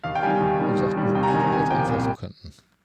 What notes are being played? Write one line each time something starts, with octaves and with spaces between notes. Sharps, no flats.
D#2 F5
G5
D#3 G3 G#5
D#2
D#3 G3
D#2
D#3 G3
D#2 G5
A#5
G#5
D#3 G3
A#5
C2 G#5
A#2 F3 G5
C2